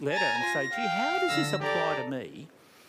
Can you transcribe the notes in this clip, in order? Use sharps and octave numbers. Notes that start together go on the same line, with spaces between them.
G#5 A#5 A6
F4 A#6
F5 G5
D3 E6 A#6
G4 A4 D5 A#5